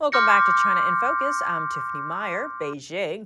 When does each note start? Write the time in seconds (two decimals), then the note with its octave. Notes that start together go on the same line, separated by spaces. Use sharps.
0.12 C6 D6 F6 G6 A#6 C#7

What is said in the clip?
Welcome back to China in Focus. I'm Tiffany Meyer. Beijing